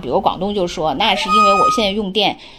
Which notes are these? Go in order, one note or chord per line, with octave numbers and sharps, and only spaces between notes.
F#5
D#5
A5
D#6